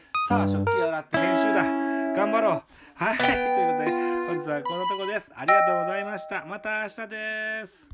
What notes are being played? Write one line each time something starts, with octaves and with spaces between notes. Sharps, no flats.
D#6
G2
A#4
C#4 E4
B3 G5
F4
B5
D#5 G5 E6 A#6